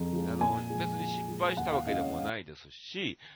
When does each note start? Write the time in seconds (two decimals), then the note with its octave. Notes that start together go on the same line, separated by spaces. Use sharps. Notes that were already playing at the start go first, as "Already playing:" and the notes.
Already playing: F2 F3 G#3 A#5
0.13 F3 G#3
0.41 A#2 G#5
0.70 F3 G#3
1.00 A#2
1.28 F3 G#3
1.57 D#2 F#5
1.72 F5
1.86 C#3 G#3 D#5
2.01 C#5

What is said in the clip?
あの、別に失敗したわけでもないですし、